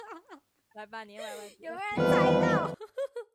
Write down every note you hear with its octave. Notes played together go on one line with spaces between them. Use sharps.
F2 D#3 E3 G3 B3 B4 F6